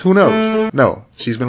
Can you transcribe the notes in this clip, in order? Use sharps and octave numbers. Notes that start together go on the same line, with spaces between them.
A3